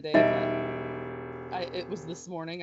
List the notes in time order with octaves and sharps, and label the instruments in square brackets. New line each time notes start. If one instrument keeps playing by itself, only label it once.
[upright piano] E1 G3 D7 [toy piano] D#4 D#5 E5